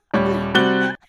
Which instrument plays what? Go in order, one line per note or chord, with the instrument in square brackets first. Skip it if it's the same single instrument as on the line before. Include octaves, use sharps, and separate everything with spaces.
[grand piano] D#1 G3 C#5
C3 G3 F#4 F#6 A6 G7